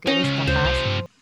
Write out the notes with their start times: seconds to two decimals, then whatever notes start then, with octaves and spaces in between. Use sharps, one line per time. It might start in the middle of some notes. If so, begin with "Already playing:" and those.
0.07 C#4 D#4
0.24 C#2
0.47 D2 C5
0.65 C2 C3 F3
0.86 G2